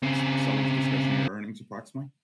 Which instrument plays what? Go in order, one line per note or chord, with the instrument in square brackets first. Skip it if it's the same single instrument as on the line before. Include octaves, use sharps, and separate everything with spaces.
[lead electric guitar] C#3 C4